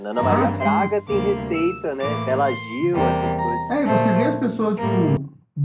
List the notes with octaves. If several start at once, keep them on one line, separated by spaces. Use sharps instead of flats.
G2 E3 A#3 A#5
C6
D2 C3 G3 A#3 D6
E6
A2 E3 A#3 D6
C6
E2 C3 G3 A#3
A#5
A#2 A3 C5
A2 G3 A#3 A#4